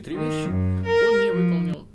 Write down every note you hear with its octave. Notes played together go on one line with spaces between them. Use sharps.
D#3
F#2
A#4
F3